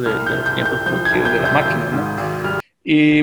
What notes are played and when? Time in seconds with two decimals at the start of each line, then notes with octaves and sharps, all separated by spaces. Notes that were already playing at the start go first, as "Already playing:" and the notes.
0.06 C2 F6
0.26 G6
0.32 C3
0.46 G6
0.59 C2
0.66 G6
0.86 F3 G6
1.05 G#6
1.12 C2
1.25 G6
1.39 C3
1.45 G6
1.65 G#1
1.92 G#2
2.18 G#1
2.44 G3 F6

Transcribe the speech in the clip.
de, de los tiempos productivos de la máquina, ¿no? Y